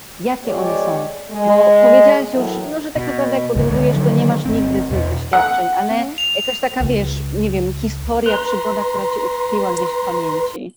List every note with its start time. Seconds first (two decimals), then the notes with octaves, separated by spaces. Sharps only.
0.44 F2 G#3 G4 C#5 D5
1.30 G#3
2.31 A2 E3 F#3 B3 A#4
2.96 B2
3.56 C#2 G#2 C#3
3.68 D3 G#3
3.93 D3 D#3 F#3
4.45 G1 C4
4.90 E2 B2
5.33 F#5
6.18 F7
6.80 C#2
8.26 B4 A#5 C6